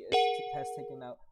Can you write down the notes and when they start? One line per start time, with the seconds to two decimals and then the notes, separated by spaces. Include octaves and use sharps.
0.12 G#4 A#4 F#5